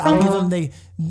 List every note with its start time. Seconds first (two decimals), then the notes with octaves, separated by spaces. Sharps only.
0.05 D#4
0.13 F#3
0.20 G3